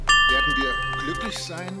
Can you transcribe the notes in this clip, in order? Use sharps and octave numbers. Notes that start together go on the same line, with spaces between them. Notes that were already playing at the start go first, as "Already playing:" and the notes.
D6 A6 F7 G7